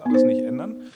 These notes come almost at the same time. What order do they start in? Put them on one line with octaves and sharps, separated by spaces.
B3 D#4 C5